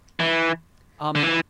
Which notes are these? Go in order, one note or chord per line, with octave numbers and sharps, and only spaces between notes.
E3
D3
E3